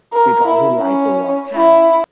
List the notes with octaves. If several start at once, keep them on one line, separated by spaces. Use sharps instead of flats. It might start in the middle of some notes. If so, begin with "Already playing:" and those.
A#4
E4
C#4
E4